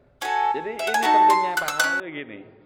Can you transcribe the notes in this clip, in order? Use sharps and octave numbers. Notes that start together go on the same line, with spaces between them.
C#4 F#4 A4 G#5
E5
F#5
G#5
A3 D#4 F#4 A5
C6
F#6
E6
C#4 F#6